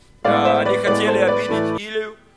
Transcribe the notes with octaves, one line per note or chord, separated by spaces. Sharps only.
A2 G#3 B3 D5 F5
C5 E5
B4 D5
A2 G#3 B3 B4 D5
A4 C5
B4 D5
A2 E3 A3